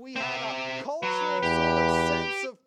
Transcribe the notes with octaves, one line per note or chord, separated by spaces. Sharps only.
C4 E5
F#3 B4
E2 G4